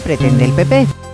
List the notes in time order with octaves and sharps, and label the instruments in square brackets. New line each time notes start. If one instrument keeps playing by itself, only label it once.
[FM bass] C#3